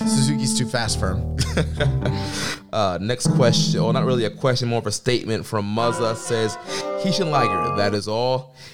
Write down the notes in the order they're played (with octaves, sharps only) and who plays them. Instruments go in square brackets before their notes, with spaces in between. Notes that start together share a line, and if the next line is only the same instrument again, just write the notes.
[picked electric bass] A3
D#1
C2
G2
D#3 E3 G#3
[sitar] E3 C4 F#4 [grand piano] B5 F6
[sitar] F4 B4 E5
[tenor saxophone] G3 [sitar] C4 D4 C5
[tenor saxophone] A#3 [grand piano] D#4 G#4 [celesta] D6 D#7